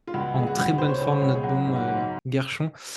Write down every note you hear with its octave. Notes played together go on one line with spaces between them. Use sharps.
F4
C#2 F#4
C#2 G#4
F#4
C#2
C#2 C5
C#5
C#3 C5
C#5
C#2
G#4
F#3 F#4
G#2
F#4
G#2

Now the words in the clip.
en très bonne forme, notre bon euh, Garchon.